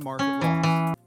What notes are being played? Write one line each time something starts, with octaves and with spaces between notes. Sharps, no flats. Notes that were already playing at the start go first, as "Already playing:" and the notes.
C#4
E3
E3